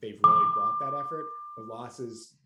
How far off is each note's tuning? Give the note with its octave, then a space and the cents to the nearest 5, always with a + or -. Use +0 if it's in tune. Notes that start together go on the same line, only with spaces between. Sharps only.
D6 +25